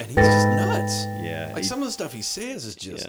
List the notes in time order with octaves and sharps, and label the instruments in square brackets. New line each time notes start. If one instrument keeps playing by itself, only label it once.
[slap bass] G#2 [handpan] A4 B4 [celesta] G5 A6 A#6